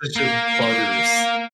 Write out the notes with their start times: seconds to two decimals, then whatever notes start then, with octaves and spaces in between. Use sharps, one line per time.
0.16 A#3
0.61 A#3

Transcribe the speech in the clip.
is just butters.